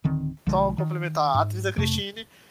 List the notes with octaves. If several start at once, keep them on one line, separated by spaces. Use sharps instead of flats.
D1 D3 D#3 C4
B1 D3 F3 G#3
D#3
G#2
F2 C3 A3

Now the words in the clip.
Só complementar, a atriz da Christine,